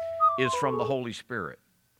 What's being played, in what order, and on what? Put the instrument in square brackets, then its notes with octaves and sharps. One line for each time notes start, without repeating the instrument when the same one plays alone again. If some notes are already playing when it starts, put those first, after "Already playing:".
Already playing: [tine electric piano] E5
[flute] D#6
D6
C#6
C6
[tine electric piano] B4 [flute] B5
[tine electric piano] A4
[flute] C#6
[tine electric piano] G#4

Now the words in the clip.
is from the Holy Spirit.